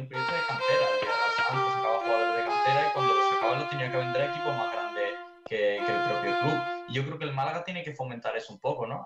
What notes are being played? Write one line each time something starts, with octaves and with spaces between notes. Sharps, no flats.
A#4
C5
A#4
G4
F4
G#4
G4
F4
F4
F4
F4